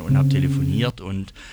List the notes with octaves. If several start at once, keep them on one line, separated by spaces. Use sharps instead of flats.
C#3 C4